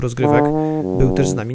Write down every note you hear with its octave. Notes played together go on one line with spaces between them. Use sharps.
D3
D#3
F#2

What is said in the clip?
rozgrywek był też z nami